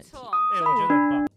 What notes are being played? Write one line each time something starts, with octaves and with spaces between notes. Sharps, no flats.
D#6
B5
D4